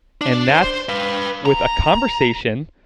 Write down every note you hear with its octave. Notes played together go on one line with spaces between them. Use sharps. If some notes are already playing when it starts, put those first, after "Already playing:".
D4
C5
B4 F5
A#5